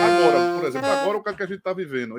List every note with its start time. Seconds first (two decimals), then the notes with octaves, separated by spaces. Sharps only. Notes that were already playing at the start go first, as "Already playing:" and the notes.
Already playing: F3 F4
0.74 C4
0.82 C#4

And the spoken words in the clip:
Agora, por exemplo, agora o que, é que a gente está vivendo?